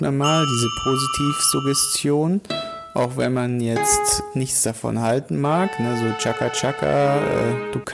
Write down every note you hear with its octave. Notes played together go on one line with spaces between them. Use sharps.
D6 E6 F7 F#7
E5
G#4
A4 F#5
G#3 D#4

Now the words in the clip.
man mal diese Positivsuggestion, auch wenn man jetzt nichts davon halten mag, ne, so Chaka Chaka, äh, du,